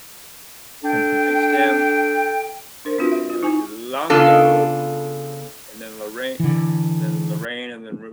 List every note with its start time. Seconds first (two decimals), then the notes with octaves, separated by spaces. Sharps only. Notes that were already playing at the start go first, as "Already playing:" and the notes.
0.83 D4 A4 G5
2.85 D4 A#4 C5
2.98 C4 D4 F4 F#4 B4
3.11 E5
3.30 F4
3.43 D#4 E4 G#5
4.10 C#3 B3 D4 F4 A4
6.40 D3 E3